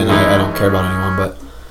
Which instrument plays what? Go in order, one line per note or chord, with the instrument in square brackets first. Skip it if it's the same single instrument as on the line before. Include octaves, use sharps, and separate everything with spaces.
[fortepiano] E3 G#3 D#4 [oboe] E4
[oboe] C#4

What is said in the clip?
and I, I don't care about anyone, but